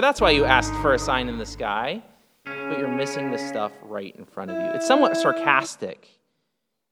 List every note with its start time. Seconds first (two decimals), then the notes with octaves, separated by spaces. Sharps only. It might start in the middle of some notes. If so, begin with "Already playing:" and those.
0.18 G#1 D3 D#4
2.47 C#3 C#4
4.48 E4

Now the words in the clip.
That's why you asked for a sign in the sky, but you're missing the stuff right in front of you. It's somewhat sarcastic.